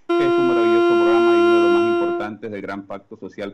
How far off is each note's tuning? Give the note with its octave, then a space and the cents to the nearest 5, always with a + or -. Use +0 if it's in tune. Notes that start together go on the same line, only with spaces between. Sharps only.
F4 -20